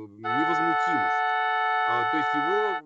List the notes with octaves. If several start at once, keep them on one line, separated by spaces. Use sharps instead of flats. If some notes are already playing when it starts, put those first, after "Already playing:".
A4 F#5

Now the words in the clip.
невозмутимость. А, То есть его,